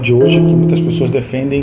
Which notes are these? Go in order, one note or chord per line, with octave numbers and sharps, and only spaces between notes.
E3 D#4 F4 A4 C5